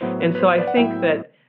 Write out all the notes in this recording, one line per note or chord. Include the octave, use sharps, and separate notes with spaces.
A2 F#3 B3 E4 C5
B4
B4
C5
B4 D5
F#5
A2 F#3 B3 E4 E5 G5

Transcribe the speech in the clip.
And so I think that